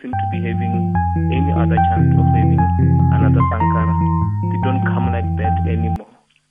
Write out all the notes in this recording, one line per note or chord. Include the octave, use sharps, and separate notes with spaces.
G2 G5
F3
G2
F3
F2 G#5
E3
F2
E3
F2 G5
C3 E3
F2
C3
E3
F2 G#5
C3 E3
F2
C3 E3
F2 C6
E3 A#5
F2
E3
G#2
F3
G#2 G5
F3
F2
E3
F2 G5
E3